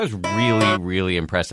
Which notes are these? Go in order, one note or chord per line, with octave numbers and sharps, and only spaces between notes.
E4
F#3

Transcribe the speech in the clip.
was really, really impressed.